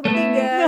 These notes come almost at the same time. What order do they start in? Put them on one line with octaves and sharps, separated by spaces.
A3 B3 E4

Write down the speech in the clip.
bertiga